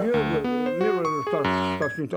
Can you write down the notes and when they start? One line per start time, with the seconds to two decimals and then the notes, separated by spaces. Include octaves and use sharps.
0.14 D2
0.44 B3
0.66 C5
0.81 F#4
1.05 C#6
1.27 G#4
1.44 F#2
1.82 G#6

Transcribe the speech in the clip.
ég, eh, mér var starfsnýtt